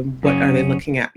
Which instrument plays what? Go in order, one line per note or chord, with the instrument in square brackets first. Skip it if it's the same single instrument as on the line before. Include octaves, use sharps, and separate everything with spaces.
[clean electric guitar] F#2 C#3 C#4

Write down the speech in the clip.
and what are they looking at